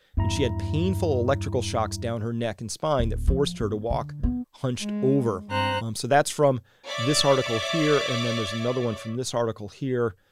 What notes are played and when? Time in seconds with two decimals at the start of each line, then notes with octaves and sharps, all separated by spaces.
0.17 E2 G2 E4 A#5
2.99 D1
3.28 F3
3.60 G1
3.90 D3
4.23 B3
4.80 G#3
5.48 G2 C4 C5 A#5 F#6
6.86 C#5 D5 E5 D6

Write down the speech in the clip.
and she had painful electrical shocks down her neck and spine that forced her to walk hunched over. Um, so that's from this article here, and then there's another one from this article here.